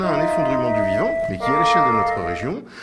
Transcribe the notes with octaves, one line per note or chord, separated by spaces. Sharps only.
D#4 F4 E5
E5
A#3 A4 D#5 F5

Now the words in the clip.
a un effondrement du vivant, mais qui, à l'échelle de notre région,